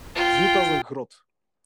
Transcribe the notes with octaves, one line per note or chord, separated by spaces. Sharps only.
F4 G5